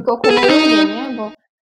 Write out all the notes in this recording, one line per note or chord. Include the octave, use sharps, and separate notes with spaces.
A4
G#4
B4
G4
D#4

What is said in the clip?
tylko kumuluje, nie? Bo